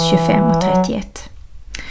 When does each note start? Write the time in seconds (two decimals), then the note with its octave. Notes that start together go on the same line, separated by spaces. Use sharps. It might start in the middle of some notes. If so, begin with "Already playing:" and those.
Already playing: E3
0.61 F#3